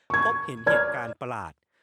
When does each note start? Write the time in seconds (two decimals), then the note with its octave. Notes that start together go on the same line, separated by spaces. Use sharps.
0.10 C#6 G#6
0.66 C#5 D5 F6 G#6